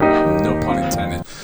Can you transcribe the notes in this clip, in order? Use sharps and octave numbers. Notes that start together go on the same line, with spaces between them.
A#3 D#4 G4
D#2
D#2
C4 F4
F2